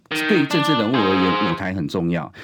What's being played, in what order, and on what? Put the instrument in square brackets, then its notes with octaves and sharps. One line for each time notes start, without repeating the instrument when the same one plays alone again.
[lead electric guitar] D#3
D4
G#4 C5